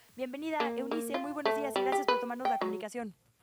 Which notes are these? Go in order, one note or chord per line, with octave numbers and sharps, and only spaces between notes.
A#3
A#3
F4
A3
G3
G4
B4
G5
F#3